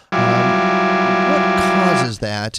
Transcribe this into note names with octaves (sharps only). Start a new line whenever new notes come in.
F#3 G3 E4 F4 G#5 D6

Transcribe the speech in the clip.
Um, what causes that?